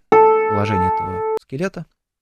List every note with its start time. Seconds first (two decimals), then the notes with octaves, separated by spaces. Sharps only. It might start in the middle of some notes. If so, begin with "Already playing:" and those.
0.12 A4